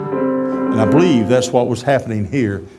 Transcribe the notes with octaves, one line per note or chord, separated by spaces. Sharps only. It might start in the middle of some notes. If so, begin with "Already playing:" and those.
Already playing: D3 G3
G3 C4
G3 C4
G3 C4
G3 C4
F3 A#3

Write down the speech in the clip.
And I believe that's what was happening here